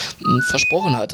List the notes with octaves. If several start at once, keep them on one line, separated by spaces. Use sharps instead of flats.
D#6
F#6
D#7
A5